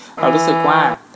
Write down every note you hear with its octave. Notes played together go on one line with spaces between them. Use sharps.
E3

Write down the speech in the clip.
เรารู้สึกว่า